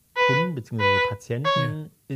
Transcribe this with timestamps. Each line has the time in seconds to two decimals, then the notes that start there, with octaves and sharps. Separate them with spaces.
0.16 B4
0.80 B4
1.45 C#5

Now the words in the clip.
Kunden bzw. Patienten Ja.